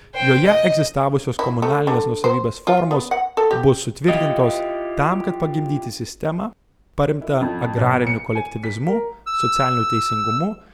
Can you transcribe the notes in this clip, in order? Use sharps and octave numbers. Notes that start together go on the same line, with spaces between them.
C5 G5
D#5
E4
A3
D3
C5
F4
B3
F#5
A4
G4
E4 F4 G4 D#5
E4
F2
B1
C#7
G#5
B6
A#4
E6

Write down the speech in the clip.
joje egzistavusios komunalinės nusavybės formos bus sutvirtintos tam, kad pagimdyti sistemą paremtą agrariniu kolektyvizmu, socialiniu teisingumu